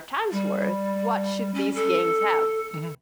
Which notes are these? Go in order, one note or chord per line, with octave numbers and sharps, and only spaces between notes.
G3
C#4
A4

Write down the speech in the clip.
time's worth, what should these games have? Mhm.